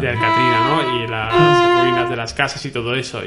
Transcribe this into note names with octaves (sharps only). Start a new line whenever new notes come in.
E4
F4